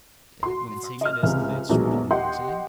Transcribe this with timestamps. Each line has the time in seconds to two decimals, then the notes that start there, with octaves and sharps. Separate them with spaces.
0.43 F#4 C6
1.01 D#5 F6
1.23 C#2 C3
1.69 A#1 D#2 B2 F#3 G#3
2.11 G4 D#5 F#5 C6 G6